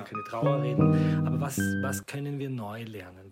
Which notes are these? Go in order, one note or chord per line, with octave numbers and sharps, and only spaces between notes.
D#6
D3 C#5
G2 D#3 B3 D#6
G2 G6